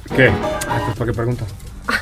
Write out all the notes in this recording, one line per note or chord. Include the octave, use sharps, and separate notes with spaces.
A#2 D3 D#3 G3 A#3 B3
A2 C#3 F#3 G#4 F#5
C#2 D#4 D5 G#5
G6
D4 G#4 G#5 A#5 B5